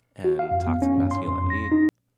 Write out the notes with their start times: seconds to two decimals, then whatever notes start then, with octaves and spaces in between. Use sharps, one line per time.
0.24 F#4
0.39 F5
0.51 F2
0.67 B3
0.82 C#4
0.98 F#2
1.11 C6
1.28 F2
1.50 A#6
1.72 D#4